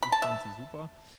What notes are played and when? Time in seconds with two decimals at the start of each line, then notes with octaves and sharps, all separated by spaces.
0.03 B5
0.12 A5
0.22 E5